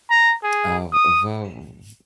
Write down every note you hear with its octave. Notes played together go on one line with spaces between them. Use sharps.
A#5
G#4
D#6